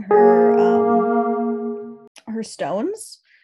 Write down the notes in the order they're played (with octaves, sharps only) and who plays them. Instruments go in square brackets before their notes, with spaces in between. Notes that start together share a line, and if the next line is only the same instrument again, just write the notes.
[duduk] A#3 [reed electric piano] G#4